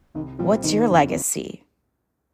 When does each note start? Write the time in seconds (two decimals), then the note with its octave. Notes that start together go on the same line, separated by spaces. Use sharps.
0.15 C2 D#3
0.39 A#2 F3 G3 C4
0.64 G1 D#3
0.88 F2 D3